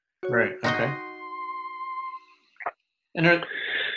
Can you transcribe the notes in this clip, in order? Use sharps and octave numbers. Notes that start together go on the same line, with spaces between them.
F#4 C#5
D#4 F#4 D#5 G5 C6 D#6 C#7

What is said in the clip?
Right. Okay. And are